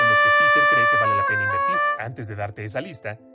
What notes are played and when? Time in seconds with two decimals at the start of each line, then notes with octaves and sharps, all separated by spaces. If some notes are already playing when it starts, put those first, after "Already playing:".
Already playing: D5
1.04 C#5
1.27 C5
1.50 C#5
1.73 D5